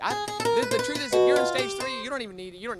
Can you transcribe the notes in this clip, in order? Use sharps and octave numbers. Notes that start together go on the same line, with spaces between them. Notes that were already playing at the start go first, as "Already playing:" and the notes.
G#4
G#4
A4
A#4
B4
C5
B4
B4
B2 F#4
F4
G4
C5